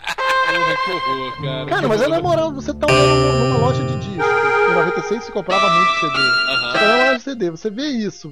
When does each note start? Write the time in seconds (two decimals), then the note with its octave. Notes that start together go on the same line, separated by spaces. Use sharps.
0.18 C5
0.78 C6
1.37 D3
2.29 D2
2.89 C3
3.45 F#2 A#2 D#3
4.19 G#4 A#4 G5
5.50 E5 D6
6.15 F6
6.74 E5 G5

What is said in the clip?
Porra, que horror, cara. Cara, que mas é horror. na moral, você tá olhando numa loja de discos. Em 96 se comprava muito CD. Aham. Você tá olhando uma loja de CD, você vê isso.